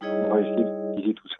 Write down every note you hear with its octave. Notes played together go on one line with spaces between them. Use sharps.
G3 D#4 E4 G#4 C#5 D#5